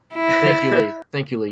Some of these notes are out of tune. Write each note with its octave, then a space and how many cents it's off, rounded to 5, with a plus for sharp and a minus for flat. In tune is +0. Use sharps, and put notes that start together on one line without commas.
E4 -5